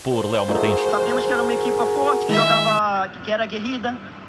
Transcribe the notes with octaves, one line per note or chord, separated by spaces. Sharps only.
C5
A3 D#4 F4 F#4 G#4 A#4
D#3 G#3 E4 E5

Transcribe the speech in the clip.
por Léo Martins. Sabíamos que era uma equipa forte, que jogava, que era aguerrida,